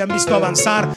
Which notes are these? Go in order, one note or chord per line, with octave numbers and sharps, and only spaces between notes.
F4
E3
D2
C#5
D2